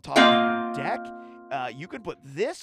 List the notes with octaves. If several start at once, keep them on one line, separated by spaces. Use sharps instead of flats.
A#3 C4 F4 D#5 F5 G5